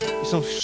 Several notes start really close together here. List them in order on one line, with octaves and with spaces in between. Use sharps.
A3 G3 E4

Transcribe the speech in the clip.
I są